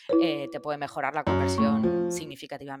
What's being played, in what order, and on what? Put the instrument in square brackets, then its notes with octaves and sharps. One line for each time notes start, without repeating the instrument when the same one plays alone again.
[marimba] E4 B4 C#5
[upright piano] F#2
[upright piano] A2 [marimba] C#6
[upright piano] F3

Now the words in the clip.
eh, te puede mejorar la conversión significativamente.